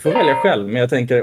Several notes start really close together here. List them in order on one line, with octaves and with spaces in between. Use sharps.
C5 D5 A#5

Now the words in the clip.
får välja själv, men jag tänker